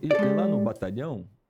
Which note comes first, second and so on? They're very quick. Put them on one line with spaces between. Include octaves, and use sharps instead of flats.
D5 A4 G#3 G4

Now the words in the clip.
E, e lá no batalhão,